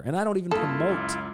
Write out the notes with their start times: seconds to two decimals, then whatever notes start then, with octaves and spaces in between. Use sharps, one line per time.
0.51 G2 A#3 E4 F4 A4 D#6
0.89 C#2 F#2 D6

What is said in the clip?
And I don't even promote